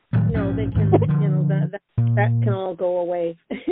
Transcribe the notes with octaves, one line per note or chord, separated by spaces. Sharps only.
A2 D#3 F#3 G3
A#1 G#2 F3 C#4
D2 G#2 D#3 A3
D3 F3
A#2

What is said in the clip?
no, they can, you know that that that can all go away.